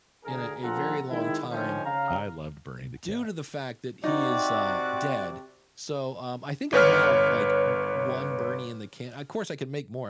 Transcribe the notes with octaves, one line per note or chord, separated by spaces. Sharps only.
D2 G#4 A#4
A#1 A#2 F4 A4 F#5 A#5
D#3 G#3 C4 E4
D3 D#3 F3 G#3 C#4 C5
C#3 F5 A#5
C3 D#4 F#4 D5
G1 B4 C#5 F6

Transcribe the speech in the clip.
in a, a very long time. I loved Bernie the due cat. Due to the fact that he is uh, dead. So um, I think I have like one Bernie in the can. Of course, I can make more.